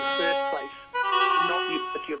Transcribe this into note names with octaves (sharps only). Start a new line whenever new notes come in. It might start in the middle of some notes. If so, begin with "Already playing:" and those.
Already playing: C#4
B4
G4
F#4
G4
F#4